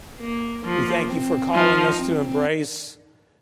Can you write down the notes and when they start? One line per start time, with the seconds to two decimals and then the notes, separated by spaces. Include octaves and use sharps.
0.20 A#3
0.64 F3 A#3
1.09 C4
1.53 F3 D#4
1.98 C4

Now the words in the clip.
We thank you for calling us to embrace